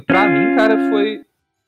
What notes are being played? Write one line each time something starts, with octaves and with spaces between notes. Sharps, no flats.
C#4 F4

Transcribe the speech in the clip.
pra mim, cara, foi